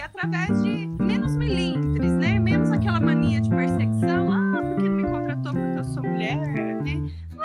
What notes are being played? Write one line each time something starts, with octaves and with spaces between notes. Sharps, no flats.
E3
G3 A#3 D4
E3
G3 A#3 D4
D3
F3 C4
D3
F3 C4
A2
E3 A#3 D4
A2
E3 A#3 D4
A2
F3 C4 F4
A2
F3 C4 F4
G3
D4 F4
G3
D4 F4
C3
F3 C4 G4
C3
F3 C4 G4
D3
A3 E4 G4
D3